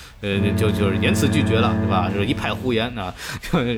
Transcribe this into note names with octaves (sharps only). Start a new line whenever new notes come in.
F#2 A2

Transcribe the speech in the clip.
呃，就就是言辞拒绝了，对吧？就是一派胡言啊，